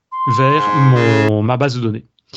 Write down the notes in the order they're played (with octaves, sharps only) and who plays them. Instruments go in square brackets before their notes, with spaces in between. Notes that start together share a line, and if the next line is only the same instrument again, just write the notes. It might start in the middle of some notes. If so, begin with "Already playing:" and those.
[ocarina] C6
[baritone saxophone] G#2
C#3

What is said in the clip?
vers ma base de données.